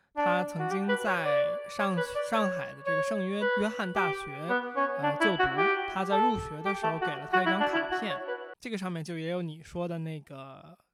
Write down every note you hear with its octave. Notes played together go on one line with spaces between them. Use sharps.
D4
F#4
G4
B4
C#5
D5
C#5
B4
D5
C#5
C#5
B4
G4
B3
C#4
D4
E4
F#4
G4
A4
G4
A3
F#4
F#4
E4
D4
E4
F#4
C#5
B4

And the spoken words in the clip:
他曾经在上上海的这个圣约约翰大学呃就读，他在入学的时候给了他一张卡片，这个上面就也有你说的那个